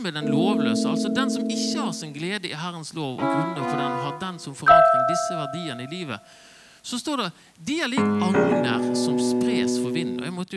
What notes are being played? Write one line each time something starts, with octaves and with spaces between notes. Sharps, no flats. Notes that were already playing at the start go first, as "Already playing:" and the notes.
A3 C4 D#4 A4 A#4 E5
C#4 E4
B3 F4 B4
E5 F5 E6 G6
G#2
A#1 C#3 G3
B2 D4 G#5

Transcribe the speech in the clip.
med den lovløse. Altså Den som ikke har sin glede i Herrens lov og grunner på den, har den som forankring disse verdiene i livet. Så står det de er lik agner som spres for vind. Og Jeg måtte